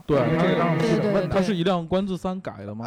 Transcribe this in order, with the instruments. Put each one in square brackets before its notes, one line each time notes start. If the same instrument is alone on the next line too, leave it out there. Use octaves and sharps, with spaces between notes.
[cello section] D#3 E3 B3 D#4